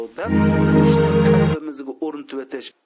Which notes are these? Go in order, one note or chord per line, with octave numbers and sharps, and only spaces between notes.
F2 D#3 G#3 A#4